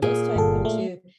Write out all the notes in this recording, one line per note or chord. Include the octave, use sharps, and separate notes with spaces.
A#2 G#4
G1 A4
A3